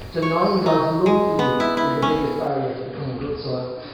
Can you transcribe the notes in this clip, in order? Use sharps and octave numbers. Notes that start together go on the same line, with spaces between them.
C#5
D#4
G#3
B3
E4
E4
C#4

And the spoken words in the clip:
Denying God's love for you is the biggest barrier to becoming good soil.